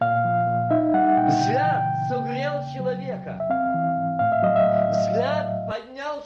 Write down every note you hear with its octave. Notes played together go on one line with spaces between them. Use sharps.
A#2 F5
F3
A#2
D#4 E5
G3 F#5
A#2 G5
C#3 G5
G5
E3
C#3
A#3
C#3
E2
F#3
C3
E2
E5
C4 F5
E3
G#2
A2 F5
E5
F#3 D#5
E5
A2